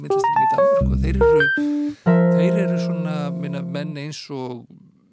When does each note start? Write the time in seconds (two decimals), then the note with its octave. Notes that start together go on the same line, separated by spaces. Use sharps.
0.10 G4
0.24 A#5
0.36 A5
0.58 C#5
0.81 C2
1.21 A#4
1.40 G6
1.58 D4
2.06 F3 A#4 E5